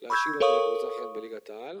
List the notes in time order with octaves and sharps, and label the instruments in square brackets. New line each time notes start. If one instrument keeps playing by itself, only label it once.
[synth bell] B5 C#6 E6 G6 G#6
A4 A#4 C#5 F5 C#6 D#6